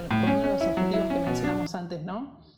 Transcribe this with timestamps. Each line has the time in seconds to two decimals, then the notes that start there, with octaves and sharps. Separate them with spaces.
0.11 A2
0.27 C#4
0.44 C#4
0.61 E4
0.77 F#3
0.94 E4
1.10 C#4
1.27 B2
1.44 D4